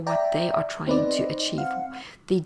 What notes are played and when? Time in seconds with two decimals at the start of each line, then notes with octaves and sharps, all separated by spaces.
0.07 D5 E5 G5 A#5
0.87 C4 D#4 B4 D5 D#5
1.58 F5 F#5